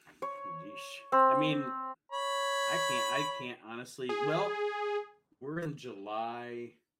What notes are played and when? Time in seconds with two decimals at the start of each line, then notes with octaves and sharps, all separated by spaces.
0.22 C#5
1.12 C4
2.12 C#5 B5
4.09 G#4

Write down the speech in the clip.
Yeesh. I mean, I can't. I can't honestly. Well, we're in July